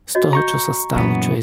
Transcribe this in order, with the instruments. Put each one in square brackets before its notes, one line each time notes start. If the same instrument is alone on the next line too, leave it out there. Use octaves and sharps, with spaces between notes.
[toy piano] F#4 C#5 D#5
[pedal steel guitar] A#5 C#6 G6
[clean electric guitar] F#2 B3 [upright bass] A#2 E3